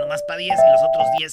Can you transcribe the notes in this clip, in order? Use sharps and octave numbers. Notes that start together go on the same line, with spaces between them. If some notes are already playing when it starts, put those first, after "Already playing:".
Already playing: D5
G5
E5
G5